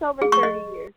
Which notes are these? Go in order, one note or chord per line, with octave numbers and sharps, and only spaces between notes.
G#4
C#6
D#5